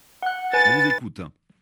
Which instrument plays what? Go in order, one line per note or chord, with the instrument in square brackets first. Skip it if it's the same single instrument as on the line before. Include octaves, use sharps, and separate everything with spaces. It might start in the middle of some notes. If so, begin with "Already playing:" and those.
[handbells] F#5 F#6
[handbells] B4 G#5 [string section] A6